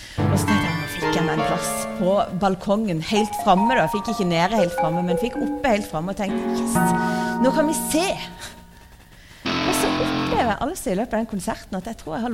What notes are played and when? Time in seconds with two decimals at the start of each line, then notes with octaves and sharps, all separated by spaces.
0.18 G2 A#2 D3 E3 G#3
0.47 D4 A5 B5 C#6 G6 C7
0.67 A6 D7
1.02 D#3 G#4 A#4 A5 C6
1.37 A3 C#5 D5 F5
3.16 G#5
3.39 F5
3.57 A#5
3.94 D6
4.08 F5
4.58 C5
4.78 G#5
5.09 B4
5.35 D4
6.28 A#3 F#4 G#4
6.75 F3 D#5 F#5 A#5
9.46 F2 A3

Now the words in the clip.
Og så tenkte jeg nå fikk jeg meg en plass på balkongen helt framme. Fikk ikke nede helt framme, men fikk oppe helt framme og tenkte yes, nå kan vi se. Og så opplever jeg altså i løpet av den konserten at jeg tror jeg har